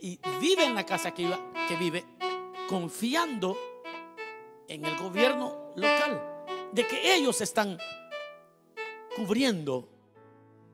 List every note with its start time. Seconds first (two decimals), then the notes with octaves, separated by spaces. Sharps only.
0.24 F#4
0.57 E4
0.90 E4
1.23 F#4
1.55 E4
2.21 F#4
2.54 F#4
3.19 A4
3.53 B4
3.85 E4
4.18 A4
4.84 E4
5.16 D4
5.82 D4
6.48 F#4
6.80 A4
7.14 B4
7.79 E5
8.11 D5
8.77 A4
9.11 B4